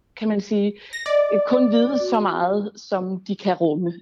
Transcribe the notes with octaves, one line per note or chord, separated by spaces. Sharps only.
A#6
D5 D#5
F#4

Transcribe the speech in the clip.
kan man sige, Øh, kun vide så meget, som de kan rumme.